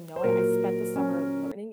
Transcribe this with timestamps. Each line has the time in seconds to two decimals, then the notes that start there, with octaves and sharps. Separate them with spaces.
0.16 C5
0.24 A#2 F#3 A#4
0.96 C#4